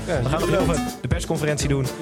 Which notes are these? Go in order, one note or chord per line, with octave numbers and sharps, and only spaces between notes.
F4
C4
B3